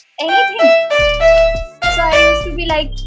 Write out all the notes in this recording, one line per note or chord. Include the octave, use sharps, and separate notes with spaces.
G5
E5
D5
E5
F5
D5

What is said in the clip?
anything. So i used to be like